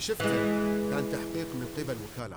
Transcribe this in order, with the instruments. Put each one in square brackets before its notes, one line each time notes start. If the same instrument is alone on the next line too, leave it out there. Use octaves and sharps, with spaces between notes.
[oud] E3 G#3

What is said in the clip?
شفته كان تحقيق من قبل وكالة